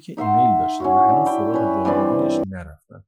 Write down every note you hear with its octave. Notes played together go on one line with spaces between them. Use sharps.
D#4 E5 F#5 C6
C#4 E4 F#4
D4
E4 G5
C#4 B4
G2 E3 C4 D5